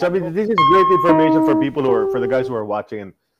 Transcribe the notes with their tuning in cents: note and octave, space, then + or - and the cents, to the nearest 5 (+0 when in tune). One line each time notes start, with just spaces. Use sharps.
C6 +45
D#4 +30
G4 -15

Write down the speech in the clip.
So, I mean, this is great information for people who are, for the guys who are watching, and